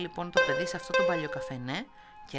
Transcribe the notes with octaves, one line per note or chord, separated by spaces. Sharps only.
C5
C5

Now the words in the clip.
λοιπόν το παιδί σε αυτό το παλιό καφενέ και